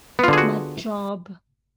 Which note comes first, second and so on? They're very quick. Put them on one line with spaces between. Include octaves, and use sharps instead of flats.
B3 F4 D3 G#4 F#4